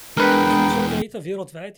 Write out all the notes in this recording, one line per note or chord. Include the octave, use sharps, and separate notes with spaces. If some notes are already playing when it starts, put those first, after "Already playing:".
E2 G#3 D4 G#4 A#4 B4 G5